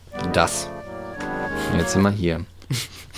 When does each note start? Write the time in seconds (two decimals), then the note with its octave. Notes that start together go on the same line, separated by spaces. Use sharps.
0.13 F#2 D3 G3 B3 D5
0.30 D#5
0.46 C#3 F3 A3 D5
0.80 A2 F#3 A#3
1.13 F2 D3 G3 B3 D4 C#5
1.46 D#2 D#3 G#3 C#4
1.79 A2 F#3 A#3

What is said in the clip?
äh, das. Und jetzt sind wir hier.